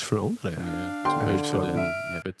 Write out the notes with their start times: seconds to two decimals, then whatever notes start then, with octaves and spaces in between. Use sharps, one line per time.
0.61 D4 F5
1.05 D3 G5 C6
1.77 E5 F6 D7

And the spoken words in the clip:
für andere. Ja, zum Beispiel den Herbert